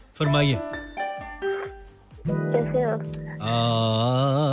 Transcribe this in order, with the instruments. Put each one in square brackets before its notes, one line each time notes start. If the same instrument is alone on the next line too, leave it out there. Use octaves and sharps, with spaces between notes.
[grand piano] E5 B5 A6
D4 E4
A6
[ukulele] D5 G5
D4
G4
[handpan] D#3 F3 G3 A3 B4 D#5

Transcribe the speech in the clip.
फरमाइए। कैसे हैं?